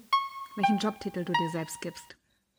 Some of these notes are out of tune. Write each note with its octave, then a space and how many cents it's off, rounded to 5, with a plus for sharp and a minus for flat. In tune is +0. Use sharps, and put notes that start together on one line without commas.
C#6 -20
G5 +25
A#5 +30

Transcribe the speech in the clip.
Welchen Jobtitel du dir selbst gibst?